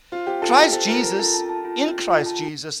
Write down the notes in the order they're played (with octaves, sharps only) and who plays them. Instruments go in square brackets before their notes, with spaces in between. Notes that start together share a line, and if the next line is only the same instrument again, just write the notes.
[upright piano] F4 [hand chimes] C5
[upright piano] G4 [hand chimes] C5
[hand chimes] F4 [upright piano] A4
[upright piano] G4 [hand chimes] F5
[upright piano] A4 [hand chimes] C5
[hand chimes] F4 [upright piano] A#4
[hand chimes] F4 [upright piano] A#4
[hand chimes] F4 [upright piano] A4
[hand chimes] A5
A5
F4
F4
F4
F4
A5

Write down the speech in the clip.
Christ Jesus, in Christ Jesus,